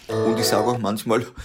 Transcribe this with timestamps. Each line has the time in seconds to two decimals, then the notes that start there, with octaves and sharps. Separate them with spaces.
0.09 A1 A2 E3 D4
0.38 B2 A3 F#4 B4